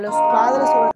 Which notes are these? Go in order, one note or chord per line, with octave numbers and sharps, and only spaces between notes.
D#3 A#3 D4 F4
G#4
F#4
D#3 A#3 D4 F#4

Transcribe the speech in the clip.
los padres sobre